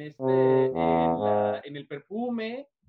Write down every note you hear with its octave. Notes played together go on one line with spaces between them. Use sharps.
C3
E2
G#2